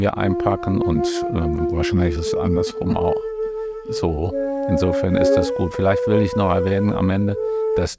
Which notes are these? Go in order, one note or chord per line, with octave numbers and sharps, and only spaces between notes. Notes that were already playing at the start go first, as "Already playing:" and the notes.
F4
A4
C#4 C#5
C#4 C#5
F#4
G#4
A4
B4
A4